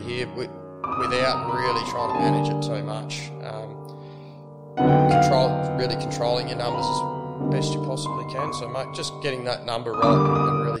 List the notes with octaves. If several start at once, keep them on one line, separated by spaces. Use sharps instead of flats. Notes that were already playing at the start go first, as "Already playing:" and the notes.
Already playing: F#2 D#3 G#3
D6
D#6
E6
D#6
A#5
B5
C6
B5
A5
A5
D3 G3 A#3 D4 G#5
F2 D3 F#3 B3 D#4 F#5
G5
F#5
F5
A#5
B5
D3 G3 A#3 D#4
C6
C#6
D#6
D3 G3 A#3 D6
D6
D#6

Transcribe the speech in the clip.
here without really trying to manage it too much. Um, control really controlling your numbers as best you possibly can. So mate, just getting that number right and, and really